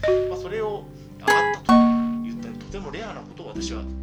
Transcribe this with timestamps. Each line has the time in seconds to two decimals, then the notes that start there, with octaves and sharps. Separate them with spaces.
0.03 F#4 D#5
1.28 G#4 B5
1.69 A#3 D#5 C#6